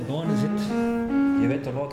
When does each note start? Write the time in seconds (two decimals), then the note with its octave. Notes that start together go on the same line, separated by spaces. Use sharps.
0.24 G#3
0.67 A#3
1.09 C#4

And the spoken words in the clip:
baan zit, je weet hoe laat